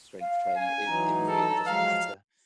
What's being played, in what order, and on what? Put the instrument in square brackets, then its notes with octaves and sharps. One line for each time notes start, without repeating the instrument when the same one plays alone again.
[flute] F5
[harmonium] C#4 [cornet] G#5
[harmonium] E3 F#3 D#4 [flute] A#5
[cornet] A4
[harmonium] F3 F#3 G#3 [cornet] F5